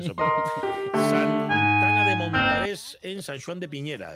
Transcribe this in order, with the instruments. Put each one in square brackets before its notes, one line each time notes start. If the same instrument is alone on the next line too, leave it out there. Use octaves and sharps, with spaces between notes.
[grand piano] A#4 D#5 C6
G4
D3 A3 G4
[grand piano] G#2 [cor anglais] G#5
[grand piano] F#1 F6 G6 [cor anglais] C4